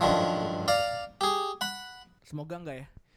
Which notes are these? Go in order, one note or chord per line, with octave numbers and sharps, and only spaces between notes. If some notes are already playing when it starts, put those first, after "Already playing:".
F#2 D3 D#3 F3
D5 F5 A#5
G4 G#4
F#5 B5